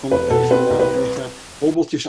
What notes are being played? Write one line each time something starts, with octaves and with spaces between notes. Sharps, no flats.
F1 B4
B2 A4
C4 B4
C2
B4